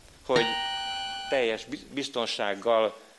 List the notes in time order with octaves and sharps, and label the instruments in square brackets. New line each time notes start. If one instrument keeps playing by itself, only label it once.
[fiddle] G5 F#6 [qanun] A#5